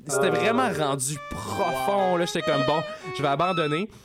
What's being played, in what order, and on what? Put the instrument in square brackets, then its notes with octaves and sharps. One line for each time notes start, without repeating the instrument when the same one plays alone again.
[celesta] G4 G#4 D5 F6
[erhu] D5
G5
G#4
D#5
F#4
E6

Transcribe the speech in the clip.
C'était Ah. vraiment rendu profond. Là, j'étais comme bon, je vais abandonner.